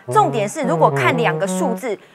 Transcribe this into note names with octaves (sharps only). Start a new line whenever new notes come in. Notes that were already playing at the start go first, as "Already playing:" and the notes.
B2
C#3
F#3
E3
D#3
C#3
B2
E3
D#3
F#3